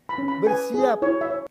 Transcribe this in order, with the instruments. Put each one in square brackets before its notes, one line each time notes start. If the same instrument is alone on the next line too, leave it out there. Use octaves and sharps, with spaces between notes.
[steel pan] B5
C#4
B5
B4 G#5
G#4
E4 C#5
E5
C#5